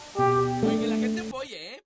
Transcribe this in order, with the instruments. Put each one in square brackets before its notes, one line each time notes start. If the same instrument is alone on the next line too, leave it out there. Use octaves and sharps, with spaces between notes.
[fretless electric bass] B2 [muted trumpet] G4
[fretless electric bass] A3 D4